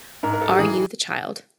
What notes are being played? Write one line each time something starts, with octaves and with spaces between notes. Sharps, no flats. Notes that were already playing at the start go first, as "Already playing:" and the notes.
G#2 A#4
A#4
A4
G4
E3 G#4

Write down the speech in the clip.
Are you the child